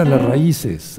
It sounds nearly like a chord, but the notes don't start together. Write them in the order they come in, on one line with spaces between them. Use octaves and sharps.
B3 C#4 C3 F#3 F3